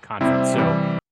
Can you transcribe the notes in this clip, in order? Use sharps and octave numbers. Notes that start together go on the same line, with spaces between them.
C3 G3 C4 E4
C3 E3 G3